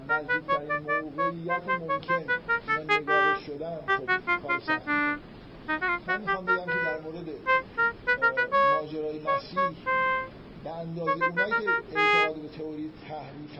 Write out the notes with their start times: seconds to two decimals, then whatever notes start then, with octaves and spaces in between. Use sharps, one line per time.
0.10 A#4
0.29 B4
0.49 C#5
0.70 D5
0.89 D5
1.19 C#5
1.50 C5
1.68 C5
1.89 C#5
2.09 C5
2.28 B4
2.49 A#4
2.69 A4
2.89 G#4
3.08 G4
3.88 G4
4.08 F#4
4.28 F4
4.49 F4
4.68 D#4
4.88 D4
5.69 D#4
5.81 F#4
5.88 F4
6.09 F#4
6.27 G4
6.48 A#4
6.68 B4
7.48 C5
7.78 A#4
8.08 B4
8.22 A#4
8.37 B4
8.53 C#5
9.27 C#5
9.57 C#5
9.87 C5
11.07 C#5
11.21 C5
11.37 B4
11.52 A#4
11.67 A#4
11.96 G#4